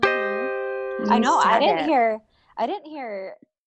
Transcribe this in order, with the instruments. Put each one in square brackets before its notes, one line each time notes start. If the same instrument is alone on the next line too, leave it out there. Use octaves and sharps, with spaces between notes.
[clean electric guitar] G4 C5 D#5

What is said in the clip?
Mm-hmm. I know. I didn't it. hear. I didn't hear